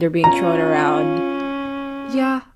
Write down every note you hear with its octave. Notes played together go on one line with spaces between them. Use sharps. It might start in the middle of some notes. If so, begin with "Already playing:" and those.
C#4 F4 A#5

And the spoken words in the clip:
They're being thrown around. Yeah.